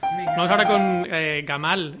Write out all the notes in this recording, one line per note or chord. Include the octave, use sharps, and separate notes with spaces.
G5
F5
F5
G5
F5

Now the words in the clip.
Vamos ahora con eh, Gamal.